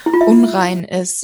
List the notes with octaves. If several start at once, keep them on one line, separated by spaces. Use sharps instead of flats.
E4
F4
E5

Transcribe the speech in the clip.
unrein ist?